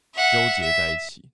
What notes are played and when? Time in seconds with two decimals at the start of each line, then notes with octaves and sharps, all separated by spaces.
0.14 E5 F#5
0.61 E5